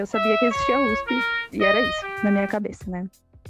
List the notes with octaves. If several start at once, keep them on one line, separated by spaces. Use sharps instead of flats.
E5
C#5
A#4
D#5
G4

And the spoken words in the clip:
Eu sabia que existia USP e era isso na minha cabeça, né?